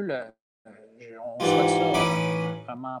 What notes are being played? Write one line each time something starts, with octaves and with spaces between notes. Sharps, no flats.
G#2 E3 G3 F4
A1 C#4 D#4 B4 B5 D6